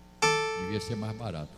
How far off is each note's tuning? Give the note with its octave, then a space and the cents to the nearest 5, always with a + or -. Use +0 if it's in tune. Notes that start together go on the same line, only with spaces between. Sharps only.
A4 +0 D6 +0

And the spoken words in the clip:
Devia ser mais barato.